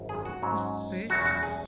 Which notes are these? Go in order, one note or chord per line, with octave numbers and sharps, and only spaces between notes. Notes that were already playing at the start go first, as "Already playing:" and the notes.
Already playing: G#1 F#2 C#3 F#3
G#4
F#4
G#2 F#3 C#4
E2 B2 F#3 C#4 F#4
F#4
G#4